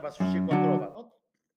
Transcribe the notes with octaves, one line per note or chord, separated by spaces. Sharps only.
F#2
D3 F#3